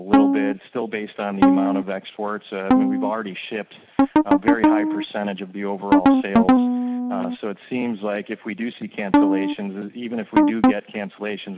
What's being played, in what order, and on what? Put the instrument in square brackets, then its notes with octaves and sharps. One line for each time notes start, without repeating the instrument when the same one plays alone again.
[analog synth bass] C#4
C#4
C4
C#4
D#4
D4
D4
D#4
D4
C#4
C4
A#3
C4
B3
D4
D#4
D4
C4